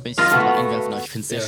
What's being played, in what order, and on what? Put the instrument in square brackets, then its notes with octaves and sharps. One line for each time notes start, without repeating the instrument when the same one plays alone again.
[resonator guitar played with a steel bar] F3 [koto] F4 D#5 F5
[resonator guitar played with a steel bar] A3 B3 F#4